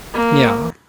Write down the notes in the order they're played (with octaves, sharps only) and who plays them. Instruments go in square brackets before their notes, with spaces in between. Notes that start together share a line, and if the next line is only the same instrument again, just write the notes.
[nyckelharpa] A#3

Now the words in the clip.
Ja.